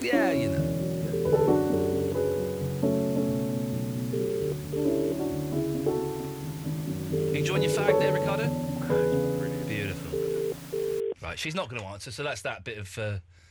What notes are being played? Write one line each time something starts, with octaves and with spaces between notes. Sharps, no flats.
F#3 C#4 E4
D2
E1
F#3
E1
D2 B4
A4
G#4
F#2 D4 F#4
F#2
C#3
F#3 G#4 B4
F#3
F#1
F#3 A3 C#4
B2
A3 C#4
B1
B2
B1
B2
F#3
D2
D2
D4
D3 C#4 E4
F#3
D4 F#4
D2
C#3 E4 G#4
C#3
F#4 A4
C#3
C#3
G#1
G#1
F#2
G#1
D3
G#1 G#4 B4
F#3
A4 C#5
D3
E2
E2
C#3
E2 G#4 B4
C#3